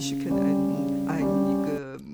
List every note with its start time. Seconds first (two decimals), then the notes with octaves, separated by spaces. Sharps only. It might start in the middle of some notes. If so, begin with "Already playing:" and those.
Already playing: C#3
0.29 G3 C#4
0.74 C#3
1.20 G3 C#4